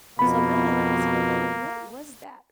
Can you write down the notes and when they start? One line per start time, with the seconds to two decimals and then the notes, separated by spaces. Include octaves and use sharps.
0.19 F2 B2 A#3 B3 B5